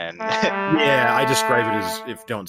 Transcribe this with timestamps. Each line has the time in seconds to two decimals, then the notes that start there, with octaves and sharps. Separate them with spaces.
0.20 A3
0.48 G3
0.76 A3